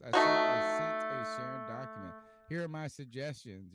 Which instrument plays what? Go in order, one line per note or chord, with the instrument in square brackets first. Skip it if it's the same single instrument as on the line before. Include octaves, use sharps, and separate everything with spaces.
[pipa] A3 D#4 F#4